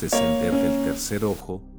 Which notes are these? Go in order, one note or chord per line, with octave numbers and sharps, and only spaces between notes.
A#3 C#5
C#4